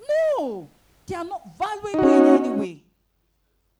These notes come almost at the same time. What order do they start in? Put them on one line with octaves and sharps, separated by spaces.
D#4 F#4 C#4